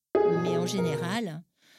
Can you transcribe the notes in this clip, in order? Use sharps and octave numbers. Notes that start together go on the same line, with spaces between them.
G#4
B2 F#3
G#4
B2 A#4